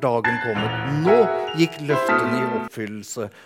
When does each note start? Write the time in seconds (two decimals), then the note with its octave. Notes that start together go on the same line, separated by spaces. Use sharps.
0.24 A5 F#6 G#6 A6 C7
0.55 D#1 A1 F#6 F7
1.05 F#4 G#4 A#4 E5 F#5 G#5
1.48 F7
1.90 E4 G4 C5
2.08 B2 A3 A5 D#6 F6 B6